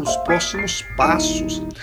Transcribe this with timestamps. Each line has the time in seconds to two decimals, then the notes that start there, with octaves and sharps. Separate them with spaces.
0.05 C5 E5 F5 C6
0.28 D#6 F6 G#6 B6 C#7 D7
0.54 A6 C7
1.00 D#1 D#4 E4 C#7 D#7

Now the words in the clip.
os próximos passos